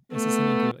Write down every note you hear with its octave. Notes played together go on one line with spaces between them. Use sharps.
A3 B3